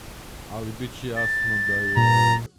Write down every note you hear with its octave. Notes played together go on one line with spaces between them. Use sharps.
A6
A#2 A#5